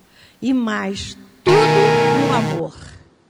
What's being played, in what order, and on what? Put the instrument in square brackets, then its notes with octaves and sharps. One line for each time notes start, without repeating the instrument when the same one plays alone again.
[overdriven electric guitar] B2 A3 [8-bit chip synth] D#3 [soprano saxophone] A#4 [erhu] G#5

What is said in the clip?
E mais, tudo no amor.